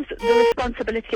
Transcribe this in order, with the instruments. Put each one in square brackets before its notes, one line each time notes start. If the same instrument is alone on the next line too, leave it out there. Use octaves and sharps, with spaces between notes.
[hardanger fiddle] A#4